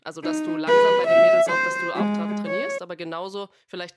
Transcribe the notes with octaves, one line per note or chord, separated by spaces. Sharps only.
D#4
B4
E5
C5
G#3
C#5